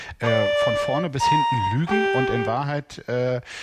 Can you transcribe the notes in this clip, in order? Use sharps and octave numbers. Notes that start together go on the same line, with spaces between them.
D5
A#5
G4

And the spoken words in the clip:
äh, von vorne bis hinten lügen und in Wahrheit äh,